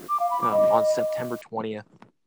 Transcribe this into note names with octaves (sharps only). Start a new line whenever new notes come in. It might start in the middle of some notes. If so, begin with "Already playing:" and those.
D6
F5
B5
D6
D#5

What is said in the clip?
um, on September twentieth,